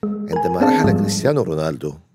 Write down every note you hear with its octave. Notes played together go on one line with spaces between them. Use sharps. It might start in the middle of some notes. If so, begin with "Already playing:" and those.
G#3
A#4 G#5
B3 C4 D4 G#4 F5 A5
G#2 F3 G3 G#3